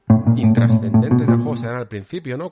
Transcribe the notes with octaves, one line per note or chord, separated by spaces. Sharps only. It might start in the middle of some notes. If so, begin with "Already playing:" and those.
A2
A#2
A2
A#2
A2
A2
B2
A#2